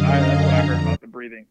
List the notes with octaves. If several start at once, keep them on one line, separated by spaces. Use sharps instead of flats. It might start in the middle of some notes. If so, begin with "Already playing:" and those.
Already playing: F#2 D3 D#5 F5 A#5
G#5
F2 D3 A#5